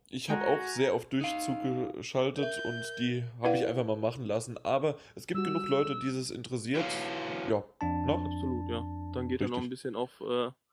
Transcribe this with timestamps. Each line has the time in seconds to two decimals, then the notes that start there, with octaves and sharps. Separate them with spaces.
0.29 G#3 F#4 G5 G#5 A#5
1.21 D#4 F5
2.39 A#4 E5 G6
3.44 E4 B4 D5 F5 F#5
5.34 G3 F#4 E6
6.75 E4 F#4 B4 C#5 F5
7.81 F2 D4 A5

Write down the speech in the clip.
Ich habe auch sehr auf Durchzug geschaltet und die habe ich einfach mal machen lassen. Aber es gibt genug Leute, die es interessiert. Ja, ne? Absolut, ja. Dann geht Richtig. er noch ein bisschen auf äh,